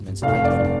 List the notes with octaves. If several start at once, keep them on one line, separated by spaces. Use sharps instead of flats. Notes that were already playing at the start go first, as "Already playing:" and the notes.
F1 F5
D5